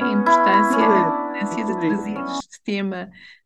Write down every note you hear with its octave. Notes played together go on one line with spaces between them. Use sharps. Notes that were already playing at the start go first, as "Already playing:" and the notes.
Already playing: B3 C#4
E4
E4
C#4
D4
C#4